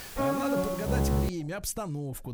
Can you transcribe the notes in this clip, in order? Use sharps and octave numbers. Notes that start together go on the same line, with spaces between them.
C#4
F#3
C#2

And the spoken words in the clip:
А, Надо подгадать время, обстановку.